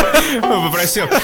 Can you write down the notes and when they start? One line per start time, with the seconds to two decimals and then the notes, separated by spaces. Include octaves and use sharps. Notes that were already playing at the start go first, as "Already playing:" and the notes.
0.03 D5
0.43 B3 F#4 G4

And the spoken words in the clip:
Он попросил,